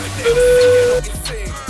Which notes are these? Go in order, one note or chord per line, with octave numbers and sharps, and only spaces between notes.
A#4
B4